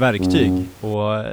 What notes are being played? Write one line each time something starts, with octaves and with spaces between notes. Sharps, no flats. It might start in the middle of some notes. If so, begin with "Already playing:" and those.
F#2